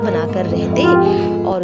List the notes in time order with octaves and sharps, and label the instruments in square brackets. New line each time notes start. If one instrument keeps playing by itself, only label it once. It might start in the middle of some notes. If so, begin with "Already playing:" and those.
Already playing: [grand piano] G#2 [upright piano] A#4
[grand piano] A#3
G#2
F2
F2
[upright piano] E4
[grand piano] F3 [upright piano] F4
[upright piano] G4
[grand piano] G#2 [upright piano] G#4
[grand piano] G#2